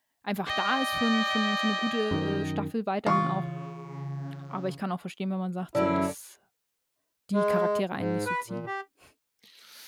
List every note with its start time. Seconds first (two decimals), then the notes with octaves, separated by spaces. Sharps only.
0.47 D5 D#5 G5
2.11 F#2 D#3
3.06 C#3 E3 F4 C#6 D#6
5.75 F#2 D3 C#4 D4 E4
7.34 G#3
7.98 G#2
8.26 B4
8.48 A#2
8.66 G4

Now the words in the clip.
einfach da ist für für für 'ne gute, äh, Staffel weiterhin auch. Aber ich kann auch verstehen, wenn man sagt so, dass die Charaktere einen nicht so ziehen.